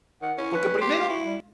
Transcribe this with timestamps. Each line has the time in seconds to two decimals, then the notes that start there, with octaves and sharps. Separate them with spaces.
0.22 D#3 F#5
0.38 C#4 E4
0.54 B4
0.81 G4 C6
1.09 E4 F#4
1.25 G3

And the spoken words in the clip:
Porque primero,